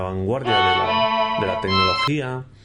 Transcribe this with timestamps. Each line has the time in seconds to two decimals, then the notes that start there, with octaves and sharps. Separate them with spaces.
0.46 F#4 A4
0.84 A3 B5
1.69 C6 E6